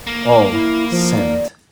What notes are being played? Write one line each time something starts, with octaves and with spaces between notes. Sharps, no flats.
A#3
E4
F3
D5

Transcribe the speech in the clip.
all sinned.